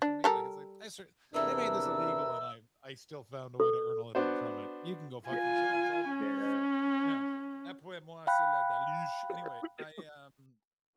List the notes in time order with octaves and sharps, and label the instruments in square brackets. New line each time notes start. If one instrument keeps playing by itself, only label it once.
[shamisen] D4
G3 A4 A#4
[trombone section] E2 C3 D4 [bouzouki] E3 A3 [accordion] A#4 B4 [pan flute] E6
[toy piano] A4
[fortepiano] B3 D4 F#4 C5
[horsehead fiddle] F4 G#5
C#4
[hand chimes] F5 G5 B5 F#6